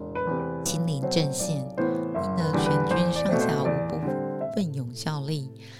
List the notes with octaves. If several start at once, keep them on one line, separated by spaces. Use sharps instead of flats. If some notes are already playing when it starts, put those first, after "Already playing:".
Already playing: E1
B4
E2 C3
B4
B1 B4
B2 F#3 C4 C5
B1 D5
A2 E3 B3 C5
F#1 E5
B4
E2 D3 G3
B4
E2 C5
D5
B2 A3 C4
C5
E2 D5
D3 G3 C4
E5